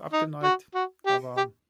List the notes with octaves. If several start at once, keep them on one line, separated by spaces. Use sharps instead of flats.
D#4
F#4
F#4
G4
G4